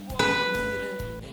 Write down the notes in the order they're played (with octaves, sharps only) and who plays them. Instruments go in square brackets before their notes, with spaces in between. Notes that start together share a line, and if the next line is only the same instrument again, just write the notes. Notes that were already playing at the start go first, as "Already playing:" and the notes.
[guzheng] B4